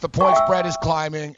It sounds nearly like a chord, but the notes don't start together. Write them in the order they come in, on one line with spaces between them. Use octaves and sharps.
C#6 G#5 G5 E5 E6